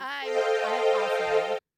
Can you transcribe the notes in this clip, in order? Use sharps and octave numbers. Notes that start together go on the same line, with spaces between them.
A4 C5 D#5 F5 G5